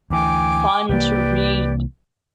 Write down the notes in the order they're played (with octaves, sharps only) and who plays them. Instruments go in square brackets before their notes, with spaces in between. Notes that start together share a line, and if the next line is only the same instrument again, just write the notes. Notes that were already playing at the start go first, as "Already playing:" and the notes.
[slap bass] D2 E3 [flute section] G5 G#5 D6
[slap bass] C2 E3 A#3 [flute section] G4 B4 D5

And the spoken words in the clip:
fun to read